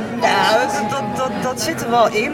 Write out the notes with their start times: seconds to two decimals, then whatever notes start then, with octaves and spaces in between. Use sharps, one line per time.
0.23 G#4 D5 A5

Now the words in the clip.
Ja, dat, dat, dat, dat, zit er wel in.